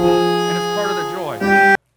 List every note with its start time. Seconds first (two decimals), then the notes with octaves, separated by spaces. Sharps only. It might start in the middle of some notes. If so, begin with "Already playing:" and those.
Already playing: F3 G#4
1.41 G3 G4